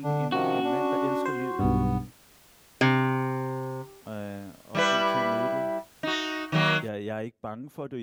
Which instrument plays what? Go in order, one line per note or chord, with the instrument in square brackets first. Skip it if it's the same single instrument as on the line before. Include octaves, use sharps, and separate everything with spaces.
[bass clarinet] D3 [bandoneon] D4
[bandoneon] C3 D#3 F3 [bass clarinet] C#4 [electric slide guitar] F#4
[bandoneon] D4
[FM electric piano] C5
[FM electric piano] B1 G2 [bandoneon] B3
[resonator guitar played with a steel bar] C3
[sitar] G3 E4 B4
D#4 F#4
D#3 F#3 A#3